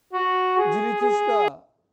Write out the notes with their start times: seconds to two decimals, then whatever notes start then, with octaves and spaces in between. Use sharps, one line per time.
0.13 F#4
0.58 G#4
1.01 G#4